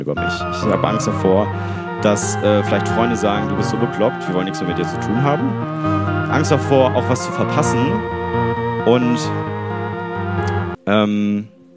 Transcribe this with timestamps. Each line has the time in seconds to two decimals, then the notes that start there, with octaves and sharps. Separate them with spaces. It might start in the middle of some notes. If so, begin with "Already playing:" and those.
0.17 F2 F5
0.40 F2 D#5
0.62 C3 C#5
0.85 D#3 D#5
1.02 C#5
1.08 G2
1.19 A#4
1.31 G2
1.37 A#4
1.53 F3
1.76 F3
1.87 A#4
1.99 G#2
2.22 G#2 G4
2.45 G#2
2.67 F3
2.90 F2
3.12 F2
3.35 C#3
3.57 A#2 G4
3.80 F3
4.03 F3
4.26 D#3
4.49 D#3
4.71 F2
4.93 A#2
5.16 F3
5.39 A#2
5.62 D#3
5.84 G2 D#4
6.07 D#3 F4
6.30 G2 F4
6.46 G4
6.52 D#3
6.64 G#4
6.75 G2 G#4
6.97 F3 A#4
7.15 C5
7.20 F3
7.31 C#5
7.42 A#2
7.49 C5
7.65 F2 A#4
7.89 F2
8.11 F2
8.34 A#2
8.57 A#2
8.79 F3
9.02 D#3 A#4
9.24 G#2
9.46 G#2
9.70 F3
9.93 F3
10.15 G2
10.38 F2 G#4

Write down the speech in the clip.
über mich. Ich habe Angst davor, dass äh, vielleicht Freunde sagen, du bist so bekloppt, wir wollen nichts mehr mit dir zu tun haben. Angst davor, auch was zu verpassen und ähm,